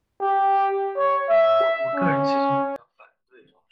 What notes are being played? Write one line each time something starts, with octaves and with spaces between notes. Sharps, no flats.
G4
C#5
E5
C#4